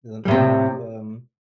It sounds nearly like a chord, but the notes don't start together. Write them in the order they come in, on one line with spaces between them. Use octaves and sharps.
G3 A2 C3